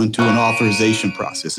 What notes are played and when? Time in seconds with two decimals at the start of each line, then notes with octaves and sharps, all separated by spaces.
0.19 A#3 C#4 A#4 C#6 F#6 D7